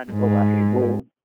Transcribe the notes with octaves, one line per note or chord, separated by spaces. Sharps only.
G#2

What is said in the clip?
अनुभव आहे हो